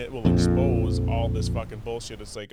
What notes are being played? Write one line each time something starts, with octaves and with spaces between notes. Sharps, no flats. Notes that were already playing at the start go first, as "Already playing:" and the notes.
A#1 F2